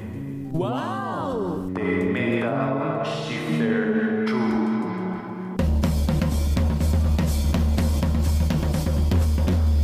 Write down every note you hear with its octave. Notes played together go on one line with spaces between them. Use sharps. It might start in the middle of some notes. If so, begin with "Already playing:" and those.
C#3
C3
A2
F#2
F#2
A#2
C#3
D#3
A#3
A3
F#3
F#3